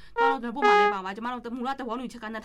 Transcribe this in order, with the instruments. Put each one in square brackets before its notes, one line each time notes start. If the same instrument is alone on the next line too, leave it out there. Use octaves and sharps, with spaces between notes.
[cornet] A#4
G#4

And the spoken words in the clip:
ကျမတို့ဒီဘုတ်မှာလဲပါပါကျမတို့မူလာတဘောလူချက်က